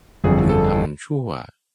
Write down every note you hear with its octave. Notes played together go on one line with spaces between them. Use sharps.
G1 F2 D3 G#4
A4